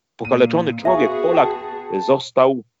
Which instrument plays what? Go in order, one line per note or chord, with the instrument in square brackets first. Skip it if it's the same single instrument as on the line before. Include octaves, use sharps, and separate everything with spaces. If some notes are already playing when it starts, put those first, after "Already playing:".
[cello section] A#2 [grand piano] D#7
[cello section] B3 F#4 G#4 [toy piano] E5 [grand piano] F5 G#5 C#6
[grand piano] G5 A5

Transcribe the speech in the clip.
pokaleczony człowiek, Polak, został